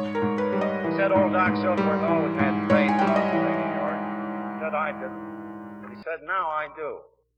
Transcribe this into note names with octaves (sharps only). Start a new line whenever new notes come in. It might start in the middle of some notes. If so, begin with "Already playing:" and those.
Already playing: G#2 C#5
A#4
G#2
B4
G3
D#5
E3
G#2
G#2
G3
E3
G#2
G#2 C#5
G#5
G3 G5
E5
D#5
E3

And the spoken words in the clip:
He said, old Doc Silkworth always had faith in this thing of yours. He said, I didn't. But he said, now I do.